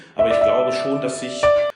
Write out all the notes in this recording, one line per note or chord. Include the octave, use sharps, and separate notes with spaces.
E5
D5
E5
D5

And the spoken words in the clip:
Aber ich glaube schon, dass sich